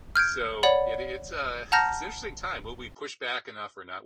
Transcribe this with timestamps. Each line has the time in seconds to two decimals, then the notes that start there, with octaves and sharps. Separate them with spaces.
0.15 F6 G6 G#6 D7
0.63 C#5 D5 F#5 B5
1.72 F#5 A5 A#5 F6 G6 A#6